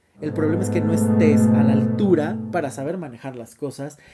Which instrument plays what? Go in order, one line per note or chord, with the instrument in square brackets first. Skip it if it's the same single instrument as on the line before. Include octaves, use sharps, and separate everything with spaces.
[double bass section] G#2 B2 A3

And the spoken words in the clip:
El problema es que no estés a la altura para saber manejar las cosas